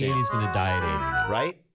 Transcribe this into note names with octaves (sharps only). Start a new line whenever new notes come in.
C#5
G#3
F#4
G#5
B4
G3
E4
F#5
A#4
C5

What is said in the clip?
champ, He's going to die at 80 now. right?